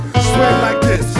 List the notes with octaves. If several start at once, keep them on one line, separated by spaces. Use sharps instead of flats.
B3
A3
C4
C#4